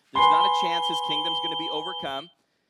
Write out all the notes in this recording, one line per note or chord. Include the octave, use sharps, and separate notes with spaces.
B4 G#5 B5 C6 G7